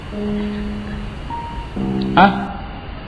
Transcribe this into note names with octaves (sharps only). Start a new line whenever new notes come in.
G#3
A#5
C2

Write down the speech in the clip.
Ah?